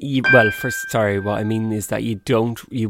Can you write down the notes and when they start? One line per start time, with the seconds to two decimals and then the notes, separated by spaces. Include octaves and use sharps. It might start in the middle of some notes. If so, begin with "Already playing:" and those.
0.24 G6 D7